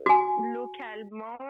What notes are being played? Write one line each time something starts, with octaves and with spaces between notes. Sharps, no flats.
F#4 G#5